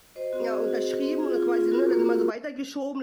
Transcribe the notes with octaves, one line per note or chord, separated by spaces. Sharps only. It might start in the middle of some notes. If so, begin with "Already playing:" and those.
F#4 C5 D#5
C4 F#4
C4 G#4
C4 F#4
F#4
C4
F4 G#4
F4
F4
F4 F#4 A#4
A#3
F4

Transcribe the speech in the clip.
ja, unterschrieben oder quasi ne, dann immer so weitergeschoben.